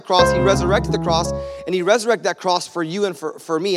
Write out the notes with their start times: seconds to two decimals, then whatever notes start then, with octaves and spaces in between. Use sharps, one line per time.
0.19 C#2 C5
0.36 C3
0.53 C#2
0.71 E3
0.89 E3
1.07 C#2
1.25 C#5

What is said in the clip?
cross. He resurrected the cross, and he resurrected that cross for you and for, for me.